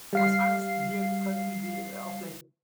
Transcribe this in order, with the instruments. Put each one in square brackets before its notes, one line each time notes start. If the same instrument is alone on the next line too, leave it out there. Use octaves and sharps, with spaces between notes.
[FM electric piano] G3 F5 C7